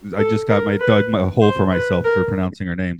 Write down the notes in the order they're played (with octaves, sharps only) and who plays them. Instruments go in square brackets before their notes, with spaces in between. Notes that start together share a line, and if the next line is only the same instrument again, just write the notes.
[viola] A4
A#4
B4
C5
B4
A#4